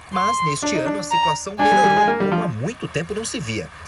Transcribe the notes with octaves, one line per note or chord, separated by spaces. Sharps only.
C6
D4
D#4
D4
A#5
D4 G#5
G3
G3
G#3
A#3
G3
F3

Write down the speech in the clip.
Mas neste ano a situação melhorou, como há muito tempo não se via.